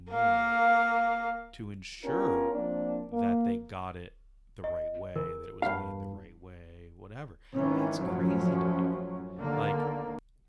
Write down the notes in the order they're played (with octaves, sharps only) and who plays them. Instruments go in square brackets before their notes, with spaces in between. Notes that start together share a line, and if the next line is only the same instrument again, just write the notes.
[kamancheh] A#3 F5
[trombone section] B3 C#4 D4 F4 G4 A#4
F3 A#3 C4 D4
A#3
[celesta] D#5
[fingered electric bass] E3 [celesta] A#4
[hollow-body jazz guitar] G2 F5
[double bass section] G#1 D#3 E3 C#4
A1 F#2 F3 F#3 C#4
D#2 D3 A#3